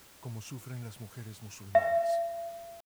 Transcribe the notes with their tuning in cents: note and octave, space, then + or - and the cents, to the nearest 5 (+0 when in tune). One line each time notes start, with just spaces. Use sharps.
E5 +45